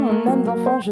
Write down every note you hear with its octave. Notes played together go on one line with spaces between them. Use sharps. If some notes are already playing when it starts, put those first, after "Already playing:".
Already playing: A3
A#3 A#4
F#3 A#3 A#4
A#3 A#4
C5